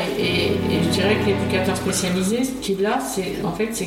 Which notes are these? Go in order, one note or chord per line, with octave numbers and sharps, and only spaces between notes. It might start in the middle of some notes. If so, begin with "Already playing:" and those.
F#2 B2 F3 G#3 D4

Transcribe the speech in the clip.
et, et- et je dirais que l'éducateur spécialisé, ce qu'il a, c'est en fait, c'est